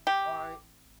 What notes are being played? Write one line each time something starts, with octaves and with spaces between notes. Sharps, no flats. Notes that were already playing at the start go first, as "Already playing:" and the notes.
G4